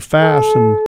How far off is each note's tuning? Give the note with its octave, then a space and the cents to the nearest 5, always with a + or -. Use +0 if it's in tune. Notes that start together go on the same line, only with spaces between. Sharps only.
A4 -30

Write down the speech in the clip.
fast, and